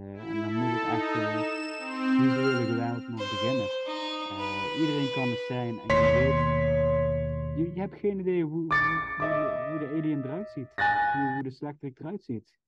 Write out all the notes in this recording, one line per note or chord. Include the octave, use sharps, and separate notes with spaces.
E4
A4
D#4
E7
C4
F6
C5
D#4
B4
D#2 B2 C#5 C6 B6
D6 A6 C#7
D#5 E5 D6
G#5 F#6 A6 A#6